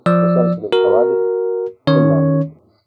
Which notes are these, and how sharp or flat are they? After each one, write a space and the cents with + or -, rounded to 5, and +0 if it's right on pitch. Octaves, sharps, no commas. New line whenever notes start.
F3 +0 D5 +0 E6 +0
F#4 +0 A#4 +0
D#3 +0 C#4 +0 C#5 +0